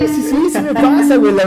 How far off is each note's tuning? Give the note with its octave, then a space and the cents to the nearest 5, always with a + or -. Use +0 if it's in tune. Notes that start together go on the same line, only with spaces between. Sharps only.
D4 +40
D4 -45